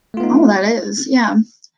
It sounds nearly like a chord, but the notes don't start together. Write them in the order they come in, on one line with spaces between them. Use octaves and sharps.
A3 F4 B3 D#4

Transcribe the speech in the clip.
Oh, that is, yeah.